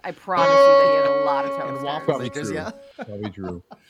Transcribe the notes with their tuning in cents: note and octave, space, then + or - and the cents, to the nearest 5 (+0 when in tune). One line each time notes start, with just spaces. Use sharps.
C#4 +0